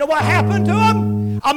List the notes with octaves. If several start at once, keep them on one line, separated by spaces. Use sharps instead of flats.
G#2